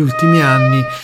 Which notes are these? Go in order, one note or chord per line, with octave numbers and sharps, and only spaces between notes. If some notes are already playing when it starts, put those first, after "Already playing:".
D#5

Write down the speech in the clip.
ultimi anni